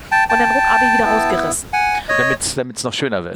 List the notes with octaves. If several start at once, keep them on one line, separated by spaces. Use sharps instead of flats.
G5 A5
G5 A5
B3 E4
F#5 G#5
C#5 D#5